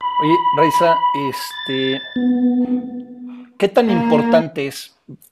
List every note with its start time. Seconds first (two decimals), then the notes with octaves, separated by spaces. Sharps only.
0.01 B5
1.50 A6
2.16 B3
3.87 A#3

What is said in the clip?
Oye, Raiza, este, ¿qué tan importante es?